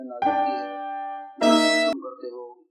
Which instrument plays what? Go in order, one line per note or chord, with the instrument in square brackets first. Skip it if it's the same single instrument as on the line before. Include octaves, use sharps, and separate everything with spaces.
[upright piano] D4 G5
[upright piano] A#3 D#4 [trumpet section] E5